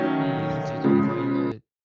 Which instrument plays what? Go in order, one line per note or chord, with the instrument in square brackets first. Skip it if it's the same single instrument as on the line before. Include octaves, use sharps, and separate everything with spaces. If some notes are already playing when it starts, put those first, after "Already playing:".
Already playing: [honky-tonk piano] D#3 F#3 A3 C#4
C#3 F3 G#3